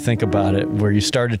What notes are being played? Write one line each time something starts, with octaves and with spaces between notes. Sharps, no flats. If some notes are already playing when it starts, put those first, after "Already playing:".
Already playing: D3
G2 D#4
F#4
D#3 D#4
D3
D3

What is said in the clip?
think about it? Where you started